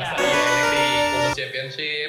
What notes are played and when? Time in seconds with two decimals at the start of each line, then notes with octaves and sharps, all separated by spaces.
0.18 F#3 B3 D4 C#5
0.33 B4
0.47 B4
0.63 A#4
0.77 A#4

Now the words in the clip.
masa iya NXT Women's Championship?